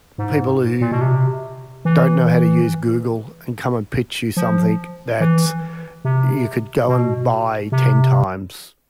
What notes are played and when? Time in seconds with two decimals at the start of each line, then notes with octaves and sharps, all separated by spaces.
0.18 G#2
0.81 A#2
0.91 B2
1.01 C3
1.85 E3
4.37 F3
5.20 E3
6.05 C3
6.88 B2
7.72 C3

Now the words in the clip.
people who don't know how to use Google and come and pitch you something that you could go and buy 10 times